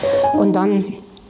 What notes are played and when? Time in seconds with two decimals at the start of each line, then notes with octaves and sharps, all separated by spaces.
0.03 C#5
0.13 C#5
0.23 G#5
0.34 D#4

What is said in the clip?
Und dann